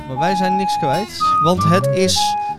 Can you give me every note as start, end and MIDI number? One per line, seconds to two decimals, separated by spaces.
0.16 1.02 80
1.20 1.48 87
1.58 1.79 86
1.82 2.09 73
2.15 2.51 80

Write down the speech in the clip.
Maar wij zijn niks kwijt. Want het is